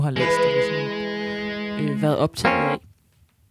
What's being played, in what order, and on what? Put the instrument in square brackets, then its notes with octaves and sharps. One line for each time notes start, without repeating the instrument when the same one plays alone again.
[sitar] E3 B4 [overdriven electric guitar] G#3
[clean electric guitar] A#3 C4 C#4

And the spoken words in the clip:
har læst og ligesom øh, været optaget af.